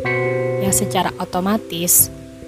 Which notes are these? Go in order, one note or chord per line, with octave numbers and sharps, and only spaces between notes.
B2 F#4 C5 B6 C#7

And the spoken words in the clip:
yang secara otomatis